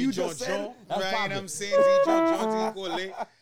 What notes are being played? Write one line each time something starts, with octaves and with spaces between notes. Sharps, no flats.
C#5
E4
A3